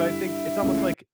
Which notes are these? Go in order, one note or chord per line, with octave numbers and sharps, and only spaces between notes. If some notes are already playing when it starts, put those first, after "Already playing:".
Already playing: G2 D3 G3 E4 E5
C#2 C#3 E3 A3 C#4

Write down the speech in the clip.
i think it's almost like